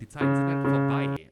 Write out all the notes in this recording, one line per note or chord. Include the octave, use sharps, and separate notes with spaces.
C#3
C#3